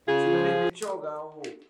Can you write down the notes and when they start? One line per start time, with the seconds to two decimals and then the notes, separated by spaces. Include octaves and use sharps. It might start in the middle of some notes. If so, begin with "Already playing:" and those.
0.08 C#3 F4 G#4
0.33 F3